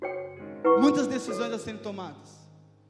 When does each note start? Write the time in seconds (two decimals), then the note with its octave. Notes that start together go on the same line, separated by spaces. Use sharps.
0.02 F#4 C#5 G5
0.65 E4 B4 F#5 C#6
1.28 F#4 A4 C#5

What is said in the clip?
muitas decisões a serem tomadas,